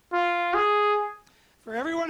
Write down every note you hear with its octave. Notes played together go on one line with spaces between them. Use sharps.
F4
G#4